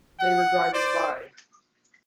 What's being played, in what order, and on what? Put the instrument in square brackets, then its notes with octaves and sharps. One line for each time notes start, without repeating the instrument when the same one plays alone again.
[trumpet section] F#5
C5 D5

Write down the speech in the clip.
they were driving by.